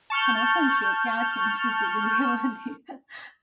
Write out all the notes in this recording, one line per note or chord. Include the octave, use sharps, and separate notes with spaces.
A5 C#6 F6 G6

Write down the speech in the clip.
可能混血家庭是解决这个问题的